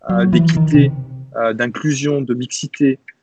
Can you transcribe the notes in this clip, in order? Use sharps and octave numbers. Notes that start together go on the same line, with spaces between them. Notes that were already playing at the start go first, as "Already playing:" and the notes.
F#3
E3
D#3
C3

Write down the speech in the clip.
d'équité, d'inclusion, de mixité,